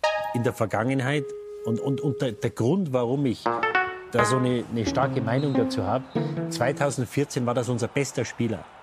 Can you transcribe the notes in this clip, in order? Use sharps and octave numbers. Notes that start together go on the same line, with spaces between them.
D#5 G#5 A#5
G#4
A#2
A4
F#4
G#3
D#2 C#4
C3
C4
D3 E3 A#3
E3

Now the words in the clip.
in der Vergangenheit und, und, und der, der Grund, warum ich da so eine, eine starke Meinung dazu habe, 2014 war das unser bester Spieler.